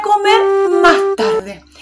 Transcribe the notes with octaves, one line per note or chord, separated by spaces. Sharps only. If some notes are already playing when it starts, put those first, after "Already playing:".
G4
G4
A4